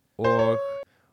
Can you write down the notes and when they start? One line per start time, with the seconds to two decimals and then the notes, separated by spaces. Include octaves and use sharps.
0.24 C5
0.39 C#5